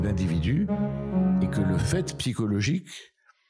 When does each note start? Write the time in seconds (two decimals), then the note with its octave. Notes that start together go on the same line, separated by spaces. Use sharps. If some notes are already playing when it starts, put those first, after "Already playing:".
Already playing: D#2 C#3
0.68 C#2 C#3 G#3
1.12 F#3
1.54 D#3